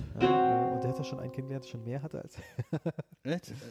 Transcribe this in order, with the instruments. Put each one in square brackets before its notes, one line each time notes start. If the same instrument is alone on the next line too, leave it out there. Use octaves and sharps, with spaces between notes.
[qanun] C4 F#4 C5 C#5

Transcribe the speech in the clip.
ja äh, und der hat ja schon einen kennengelernt, der schon mehr hatte als. Echt?